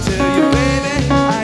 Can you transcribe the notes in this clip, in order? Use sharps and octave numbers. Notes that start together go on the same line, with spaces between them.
C#4
D#4
C#4
C#4